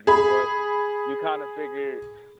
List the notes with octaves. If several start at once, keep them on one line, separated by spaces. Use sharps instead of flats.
G#4 B5